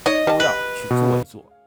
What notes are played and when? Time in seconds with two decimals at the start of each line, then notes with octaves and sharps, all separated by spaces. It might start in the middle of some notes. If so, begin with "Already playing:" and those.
0.06 D#4 C#5 D#5
0.27 G3 A5
0.40 B4
0.90 B2